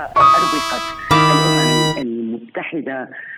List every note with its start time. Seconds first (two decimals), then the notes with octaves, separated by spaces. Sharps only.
0.16 E4 C#6 D#6
1.11 D#3 E4 F5 B5 D6